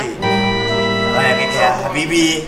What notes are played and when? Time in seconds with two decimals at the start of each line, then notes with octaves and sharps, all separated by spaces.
0.22 A2 G3 A#4 G5 B5
0.69 G3 A#3 E5